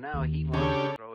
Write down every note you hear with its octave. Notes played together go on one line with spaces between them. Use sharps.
D#2
C#3 C#4 D4 G4 A4 C#5